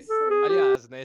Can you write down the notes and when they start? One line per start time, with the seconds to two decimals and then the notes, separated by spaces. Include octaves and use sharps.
0.09 A4
0.30 G#4
0.49 G4